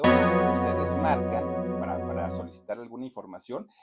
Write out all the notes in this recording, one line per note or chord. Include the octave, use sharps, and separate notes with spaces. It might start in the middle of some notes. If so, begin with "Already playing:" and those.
F2 F#3 B3 C#5 D#5 C#6